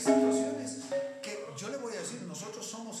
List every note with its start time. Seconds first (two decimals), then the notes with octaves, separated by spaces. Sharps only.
0.06 C4 C#4 G#4 D#5 E5 G#5
0.92 C#5